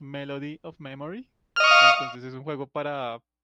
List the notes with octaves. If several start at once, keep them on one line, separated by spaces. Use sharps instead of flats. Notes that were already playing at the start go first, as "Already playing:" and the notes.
D#5 F5 C#6 D#6 F6